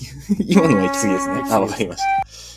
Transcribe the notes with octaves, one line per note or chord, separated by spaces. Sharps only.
C#4
G5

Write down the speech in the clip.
今のは行き過ぎですねあ、わかりました。